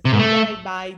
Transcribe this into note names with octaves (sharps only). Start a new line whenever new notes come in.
C3
G#2
A3